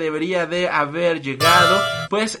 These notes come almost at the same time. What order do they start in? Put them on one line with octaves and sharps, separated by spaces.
D5 E5 F5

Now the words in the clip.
debería de haber llegado, pues